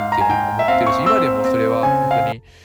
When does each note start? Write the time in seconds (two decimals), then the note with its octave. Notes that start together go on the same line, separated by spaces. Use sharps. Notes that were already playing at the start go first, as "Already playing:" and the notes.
Already playing: G#2 F5
0.12 A#5
0.21 G#5
0.29 G#2 G5
0.59 E5
0.68 C4 F5
0.86 C#6
1.06 C4 E6
1.45 C4
1.83 C#3 G#5
2.11 F5